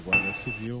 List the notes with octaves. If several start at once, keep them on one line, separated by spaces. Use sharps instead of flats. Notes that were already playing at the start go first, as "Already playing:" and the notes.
E7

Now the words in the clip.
Guarda Civil,